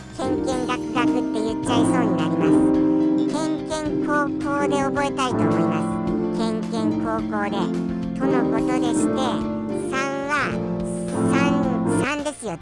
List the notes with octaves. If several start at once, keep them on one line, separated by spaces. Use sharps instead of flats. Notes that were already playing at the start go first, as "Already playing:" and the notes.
D#3 G3 A#3 D4 F4
C3 G3 A#3 D#4
A2 F3 C4 D#4
D#3 G3 C4 D#4
D3 G3 C4
C3 D#3 G3 C4 F4
D3 G3 C4
A2 F3 A3 D4
F3 A3 D4 F4
A2 A3 D#4
F3 A3 C4 F4
D#3 G3 C4 D#4
A#2 A3 D4
D3 G3 D4 F4
A#2 F3 A3
A2 F3 A3 C4
A2 F3 A#3 D4 F4